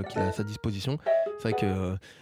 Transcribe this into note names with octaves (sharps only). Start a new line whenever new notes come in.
D5 F#5
E4 A4 B4 D#5
A#4
C#5 D#5 E5 G5
G#4
G#4 B4 D5 F#5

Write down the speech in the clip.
qu'il a à sa disposition. C'est vrai que